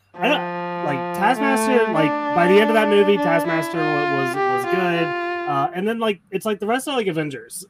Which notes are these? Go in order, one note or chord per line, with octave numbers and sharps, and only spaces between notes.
F3
A3
D4
D4
E4
F4
G4
F4
F4